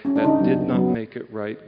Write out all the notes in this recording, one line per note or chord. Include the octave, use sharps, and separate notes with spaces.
C#4
D4
C#3 D#4
F#3 B3
C#3
F#3 B3